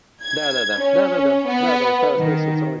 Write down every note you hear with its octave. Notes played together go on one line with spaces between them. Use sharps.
G#6
C#4
B3
D#3